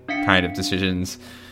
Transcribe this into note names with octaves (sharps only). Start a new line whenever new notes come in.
D4 E5 F5 B6 C#7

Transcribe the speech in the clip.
kind of decisions.